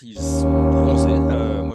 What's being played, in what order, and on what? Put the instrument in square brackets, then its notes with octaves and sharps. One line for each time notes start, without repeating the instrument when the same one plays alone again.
[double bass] D#2 C#4